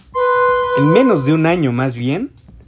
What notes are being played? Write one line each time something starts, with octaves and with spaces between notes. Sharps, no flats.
B4 C6